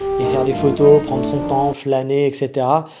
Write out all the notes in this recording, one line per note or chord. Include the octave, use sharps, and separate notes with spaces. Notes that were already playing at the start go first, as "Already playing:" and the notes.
Already playing: G4
G2 D#3 A3
G2 D#3 A3 F4
G2 D3 F3 D#4
A2 A3 D4
F2 D#3 G3